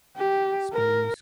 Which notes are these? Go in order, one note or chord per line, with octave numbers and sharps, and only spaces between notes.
G4
A#4